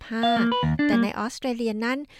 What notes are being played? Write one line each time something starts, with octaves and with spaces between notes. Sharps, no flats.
F5
A#3
B4
D#2
D4
A#3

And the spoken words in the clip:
15 แต่ในออสเตรเลียนั้น